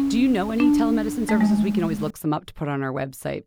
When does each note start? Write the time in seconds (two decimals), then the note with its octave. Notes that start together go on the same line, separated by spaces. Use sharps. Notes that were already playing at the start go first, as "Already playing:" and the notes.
Already playing: C#4
0.60 D4
1.29 A3
1.41 G#3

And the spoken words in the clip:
Do you know any telemedicine services? We can always look them up to put on our website.